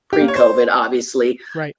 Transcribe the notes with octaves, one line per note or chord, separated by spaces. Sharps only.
G4
A#3
C#5
C5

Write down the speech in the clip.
pre-COVID, obviously, right?